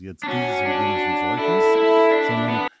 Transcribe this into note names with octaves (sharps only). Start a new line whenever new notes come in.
D4
C#4 F#4
D4
E4 A4
E4
D4
B3